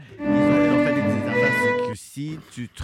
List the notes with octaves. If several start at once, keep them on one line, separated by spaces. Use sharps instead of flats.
D2 C#3 G#3 B3 D4
B2 G#3 B3
G#2 G#3 B3
B2 A3 B4